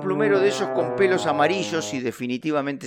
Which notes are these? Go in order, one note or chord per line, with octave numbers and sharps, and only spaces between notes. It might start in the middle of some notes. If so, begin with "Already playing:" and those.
Already playing: D3
C3
B2
G#2
G#2